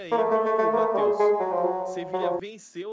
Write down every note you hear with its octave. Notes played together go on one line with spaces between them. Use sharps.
A#3
A3
A3
A3
A3
A#3
A3
G3
G#3
G#3
F#3
F3
F#3
F#3
F3